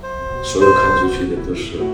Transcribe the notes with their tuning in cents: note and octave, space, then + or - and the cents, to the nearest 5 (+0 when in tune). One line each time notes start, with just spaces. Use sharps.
C5 +15
C5 -5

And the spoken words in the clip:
所有看出去的都是